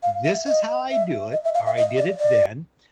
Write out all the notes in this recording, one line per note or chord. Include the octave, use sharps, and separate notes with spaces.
F5
E5
D#5
E5
D#5
E5
F5
E5
D#5
D5
D5